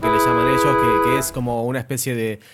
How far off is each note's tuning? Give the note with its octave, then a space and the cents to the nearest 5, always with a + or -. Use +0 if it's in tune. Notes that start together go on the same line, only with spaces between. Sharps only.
E4 +0 G#4 +0 B4 +0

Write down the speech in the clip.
Que le llaman ellos, que, es como una especie de,